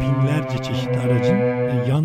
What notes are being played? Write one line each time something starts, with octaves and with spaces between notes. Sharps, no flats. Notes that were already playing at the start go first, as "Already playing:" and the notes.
Already playing: C3
B2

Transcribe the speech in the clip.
binlerce çeşit aracın yan